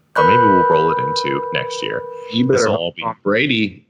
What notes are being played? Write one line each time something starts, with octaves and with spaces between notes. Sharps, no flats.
A#4 B4 B5 F#6 G6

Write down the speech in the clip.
or maybe we'll roll it into next year. You better hope all be- Tom Brady.